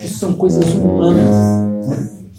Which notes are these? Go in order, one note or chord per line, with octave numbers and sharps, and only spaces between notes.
E2
F#2
G#2